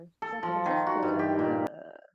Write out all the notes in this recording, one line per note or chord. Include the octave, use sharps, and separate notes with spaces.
A4
F3
D#3
F#4
G2
G4
A#2